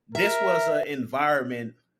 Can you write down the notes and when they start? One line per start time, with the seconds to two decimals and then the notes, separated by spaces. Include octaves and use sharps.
0.15 A#4 E5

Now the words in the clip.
This was an environment,